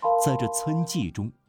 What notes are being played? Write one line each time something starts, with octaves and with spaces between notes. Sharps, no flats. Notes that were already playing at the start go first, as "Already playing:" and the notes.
A#4 F5 A5 B5 C6